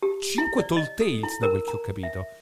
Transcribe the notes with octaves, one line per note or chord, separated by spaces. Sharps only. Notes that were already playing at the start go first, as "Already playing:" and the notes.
G4
E4
D5
D#5
A4
E4
A#4
A#5
E5